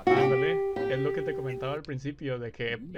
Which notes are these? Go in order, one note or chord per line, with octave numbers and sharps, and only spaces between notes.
F#4
G4
G4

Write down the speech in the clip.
Ándale. Es lo que te comentaba al principio, de que Mm.